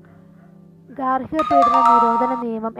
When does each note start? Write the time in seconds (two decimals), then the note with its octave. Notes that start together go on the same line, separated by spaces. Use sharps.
1.39 D#6
1.51 F5
1.62 D6
1.74 A#5
1.86 E6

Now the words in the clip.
ഗാർഹിക പീഡന നിരോധന നിയമം